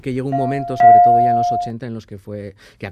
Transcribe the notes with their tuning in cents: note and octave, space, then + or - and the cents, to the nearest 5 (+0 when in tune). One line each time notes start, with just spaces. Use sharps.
F5 -15
F5 +20